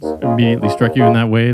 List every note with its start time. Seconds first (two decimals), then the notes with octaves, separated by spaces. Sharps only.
0.03 D#2
0.22 C#3 G#3 F4
0.41 D#2
0.60 C#3 G#3 F4
0.80 D#2
0.99 C#3 G#3 F4